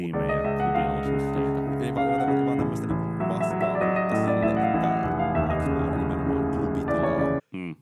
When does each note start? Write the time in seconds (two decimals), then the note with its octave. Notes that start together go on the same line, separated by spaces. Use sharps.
0.13 C#2 D5
0.29 D#5
0.44 C#2 E5
0.60 F#5
0.74 C#2 F5
1.06 C#3
1.36 C#3
1.67 C#3
1.97 C#3 F5
2.09 F5
2.18 F#5
2.28 C#3
2.58 A1
2.90 A1
3.20 F#3 E5
3.40 E5
3.50 F#3
3.61 E5
3.75 D5
3.81 F#3 D#5
3.96 D#5
4.12 A2 D#5
4.27 D5
4.42 A1 E5
4.57 F#5
4.63 F5
4.74 A1
4.83 F#5
5.04 F1 F#5
5.19 F5
5.35 D#2 E5
5.46 E5
5.50 D#5
5.65 C#3
5.96 C#3
6.26 C#3
6.57 C#3
6.88 E3 D5
7.03 C#5
7.18 C#3 D5